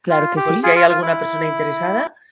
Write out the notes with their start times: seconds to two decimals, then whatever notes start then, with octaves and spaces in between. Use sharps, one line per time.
0.11 F4
0.37 G4
0.63 F4 G#4
0.76 F4
0.89 F4
1.02 E4